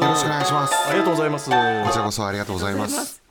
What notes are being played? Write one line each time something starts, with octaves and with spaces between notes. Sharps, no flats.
B3 C4 A4 D#5
F#3 F#4 G#4
D#5 F5 A5
E4 A4
F#5 G5 A5
F4 G#4 C#5